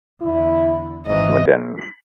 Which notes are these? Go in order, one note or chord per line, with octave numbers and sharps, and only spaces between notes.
E2 D3 E4
G#1 G#2 E3 D#5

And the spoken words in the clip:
Kemudian